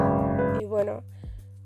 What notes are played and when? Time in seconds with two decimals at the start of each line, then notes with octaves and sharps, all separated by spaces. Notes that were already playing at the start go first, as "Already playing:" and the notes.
Already playing: G#1 F#2 C#3 B4
0.39 B4